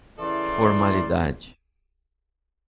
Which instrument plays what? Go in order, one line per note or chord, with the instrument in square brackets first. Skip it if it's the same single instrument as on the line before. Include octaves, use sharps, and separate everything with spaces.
[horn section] C#3 E3 E4 A4 D5 C6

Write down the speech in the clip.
formalidade.